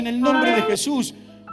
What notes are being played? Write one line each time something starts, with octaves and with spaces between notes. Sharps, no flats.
C4
D#4
F4
A4